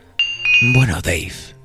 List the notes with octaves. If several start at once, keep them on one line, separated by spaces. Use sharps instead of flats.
F7
D#7
F7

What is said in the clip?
Bueno, Dave,